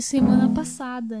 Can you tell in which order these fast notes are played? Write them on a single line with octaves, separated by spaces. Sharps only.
C#4 G#3 B3 E3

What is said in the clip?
semana passada.